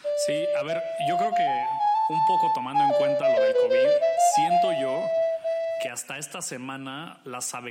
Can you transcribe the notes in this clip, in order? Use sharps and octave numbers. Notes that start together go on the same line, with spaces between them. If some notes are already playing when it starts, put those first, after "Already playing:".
D5
E5
F5
F5
G#5
A5
G#5
A5
A5
G#5
D5
E5
C5
B4
C5
D5
E5
F5
G#5
F5
E5
E5